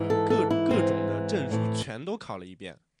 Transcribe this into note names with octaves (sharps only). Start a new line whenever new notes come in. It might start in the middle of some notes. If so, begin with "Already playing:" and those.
Already playing: G#2 E3
A4
A4
E4
G#2 E3 C4
A2 E3